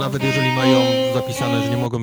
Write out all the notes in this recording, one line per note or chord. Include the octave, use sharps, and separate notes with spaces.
D#4
C4
C#4